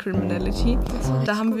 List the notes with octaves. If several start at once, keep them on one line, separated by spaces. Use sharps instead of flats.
G2
E1
F#1
F#1
E1
C3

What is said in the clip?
Criminality. Das war da haben gut.